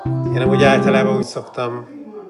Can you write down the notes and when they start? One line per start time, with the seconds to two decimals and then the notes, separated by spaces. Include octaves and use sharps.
0.05 C3 E4
0.26 F4
0.32 C3
0.46 G3 G4
0.59 C4
0.65 G#3 G#4
0.85 F3 G#3 G#4